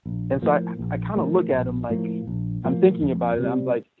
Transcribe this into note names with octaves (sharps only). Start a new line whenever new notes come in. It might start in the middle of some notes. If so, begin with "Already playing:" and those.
A#1
A2 F3 A#3
A#1
A2 F3 A#3
A#1
A2 F3 A#3
A#1
A2 F3 A#3
F2
C3 G3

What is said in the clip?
And so I, I kind of look at him like, I'm thinking about it. I'm like,